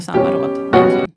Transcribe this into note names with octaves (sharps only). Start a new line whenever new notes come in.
B2 G3 C#4 G4 G5
B2 G3 C#4 F#4 F#5